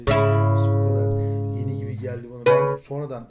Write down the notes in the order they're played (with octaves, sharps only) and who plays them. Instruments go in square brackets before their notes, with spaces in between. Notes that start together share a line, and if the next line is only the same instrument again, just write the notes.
[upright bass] G#2 [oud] C#3 E4
[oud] C#3 B4